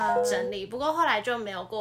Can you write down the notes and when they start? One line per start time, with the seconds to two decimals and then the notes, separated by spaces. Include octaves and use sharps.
0.01 A#5
0.08 F5
0.16 B4